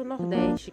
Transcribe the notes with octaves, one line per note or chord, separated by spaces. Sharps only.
F3
A#3 D4